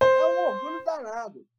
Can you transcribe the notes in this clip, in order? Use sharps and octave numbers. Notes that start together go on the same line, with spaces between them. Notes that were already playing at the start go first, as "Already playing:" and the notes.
C5